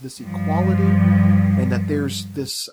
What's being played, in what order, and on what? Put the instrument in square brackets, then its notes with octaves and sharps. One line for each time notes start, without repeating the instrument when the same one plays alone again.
[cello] G2 F3